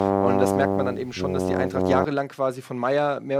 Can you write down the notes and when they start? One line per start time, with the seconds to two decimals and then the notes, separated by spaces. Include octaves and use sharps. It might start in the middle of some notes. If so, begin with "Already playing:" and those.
Already playing: G2
1.17 F#2
1.73 F#2